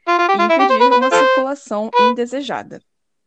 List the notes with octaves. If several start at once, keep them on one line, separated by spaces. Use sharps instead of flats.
F4
F4
G4
F4
E4
G4
C5
B4
B4
C5
F4 A4 C5
B4